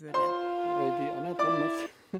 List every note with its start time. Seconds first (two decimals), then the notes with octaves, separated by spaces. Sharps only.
0.14 F4 C5 C6
1.39 E4 D5 D6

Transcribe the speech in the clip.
würde weil die Anna damals,